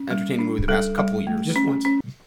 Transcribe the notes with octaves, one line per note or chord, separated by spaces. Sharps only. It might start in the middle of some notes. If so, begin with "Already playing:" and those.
Already playing: C#4
G3
D4
G3 A4
G3
A3
C#4
C#4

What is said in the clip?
entertaining movie the past couple years, just once.